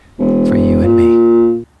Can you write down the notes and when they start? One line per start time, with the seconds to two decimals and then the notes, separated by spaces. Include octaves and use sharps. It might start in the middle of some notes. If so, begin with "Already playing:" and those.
0.19 E1
0.83 A#2